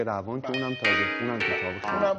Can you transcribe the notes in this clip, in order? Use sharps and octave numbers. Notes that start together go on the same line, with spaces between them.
D#5
C#4 D#4 G#4 A#4 B4
F#4 G4 A4 A#4
G#2 G3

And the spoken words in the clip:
روان که اونم تازه اونم کتاب خیلی اونم